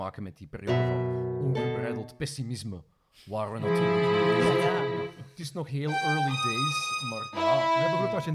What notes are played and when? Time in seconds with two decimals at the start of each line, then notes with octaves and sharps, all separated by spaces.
0.67 F#2 B2 E5
1.55 B2 A4
3.62 F3 E4 G#4
5.88 G5
6.31 D#6
7.36 E4